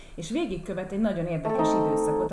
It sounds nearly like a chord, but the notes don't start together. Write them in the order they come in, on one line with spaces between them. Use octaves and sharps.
A3 A4 C4 D#4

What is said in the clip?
és végigkövet egy nagyon érdekes időszakot,